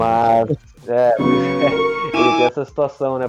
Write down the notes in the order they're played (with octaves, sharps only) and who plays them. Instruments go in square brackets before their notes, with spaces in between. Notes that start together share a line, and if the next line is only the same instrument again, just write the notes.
[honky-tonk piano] C#3 F#3 B3 [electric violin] C#6
[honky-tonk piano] A#4
[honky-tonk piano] E4 D#7 E7 [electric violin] G#5 D6